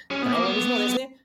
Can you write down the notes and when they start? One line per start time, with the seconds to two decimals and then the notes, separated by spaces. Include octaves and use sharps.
0.11 C#4
0.22 B3
0.33 A#3
0.44 B3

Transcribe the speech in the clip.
pero no hago lo mismo desde...